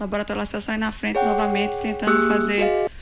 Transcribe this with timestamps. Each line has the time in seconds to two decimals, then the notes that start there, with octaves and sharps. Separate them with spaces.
1.15 G#4 C#5 F#5 G5
2.07 A#3 G4 G#4 D#6 E6 F#6
2.58 F#4 G#4 D#5 F5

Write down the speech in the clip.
Laboratório Lacel sai na frente novamente, tentando fazer